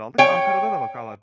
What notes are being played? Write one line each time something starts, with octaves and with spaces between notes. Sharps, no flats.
C#5 G5